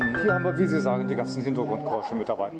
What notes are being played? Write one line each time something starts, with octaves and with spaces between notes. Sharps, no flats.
A6
G6
C3 F6
G3
C3
C4
D3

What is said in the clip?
Hier haben wir, wie Sie sagen, die ganzen Hintergrundgeräusche mit dabei.